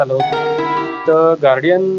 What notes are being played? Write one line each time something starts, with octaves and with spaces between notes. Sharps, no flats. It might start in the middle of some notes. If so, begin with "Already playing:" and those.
F#5
A#4
E4
G4